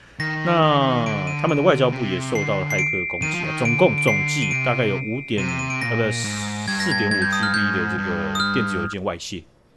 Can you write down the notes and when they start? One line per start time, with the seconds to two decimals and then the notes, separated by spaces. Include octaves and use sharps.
0.19 D#3 A#6
0.62 D#3
1.06 D3 D7
1.27 D#7
1.49 D7
1.92 C3
2.35 D3 C7
2.71 C7
2.79 D7
3.22 D#3 D#7
3.33 F3
3.43 D#3
3.65 D3 D7
3.98 D7
4.08 D3 C7
4.42 D#7
4.51 C3 D7
5.38 C3 D#7
5.49 D#7
5.59 D#7
5.70 D7
5.81 A#2 A#6
6.24 G#2
6.68 G2 G#6
6.80 A#6
6.91 G#6
7.11 G2 G#6
7.22 G6
7.33 D#6
7.43 F6
7.54 G#2 G6
7.98 G2
8.35 D#6
8.40 F6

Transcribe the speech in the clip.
那他们的外交部也受到了骇客攻击啊，总共总计大概有五点呃不是。四点五 GB 的这个电子邮件外泄，